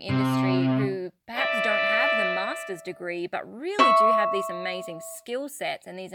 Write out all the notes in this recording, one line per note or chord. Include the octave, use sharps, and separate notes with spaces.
C3
D5 E5
E5 C#6